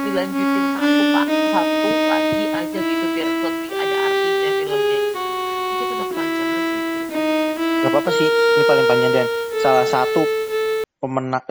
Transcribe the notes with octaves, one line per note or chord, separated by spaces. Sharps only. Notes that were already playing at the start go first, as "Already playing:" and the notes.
Already playing: C#4
C#4
D4
D#4
E4
E4
G4
G#4
F#4
E4
D#4
E4
A#4
A4
A4
A4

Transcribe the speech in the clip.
dilanjutin satu kak satu lagi aja gitu biar lebih ada artinya filmnya gitu. Ya kita udah kepanjangan ya video kali ini. Gak apa-apa sih ini paling panjang dan salah satu pemenang